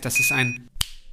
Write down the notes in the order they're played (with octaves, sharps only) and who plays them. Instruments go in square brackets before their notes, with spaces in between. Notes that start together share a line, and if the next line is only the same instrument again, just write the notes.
[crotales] D#7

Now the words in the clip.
Das ist ein,